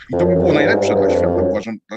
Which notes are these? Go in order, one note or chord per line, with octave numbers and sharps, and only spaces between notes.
F2
F#2
F#2
F2
G2
A2
G#2
G2
G#2
G2
G#2
G2
F2
F2
F#2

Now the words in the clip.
I to by było najlepsze dla świata, uważam,